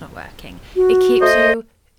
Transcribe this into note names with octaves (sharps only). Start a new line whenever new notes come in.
F#4
A3 C5 D#5